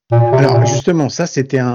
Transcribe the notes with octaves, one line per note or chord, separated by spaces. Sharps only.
A#2
C3
A#2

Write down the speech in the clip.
Alors justement, ça c'était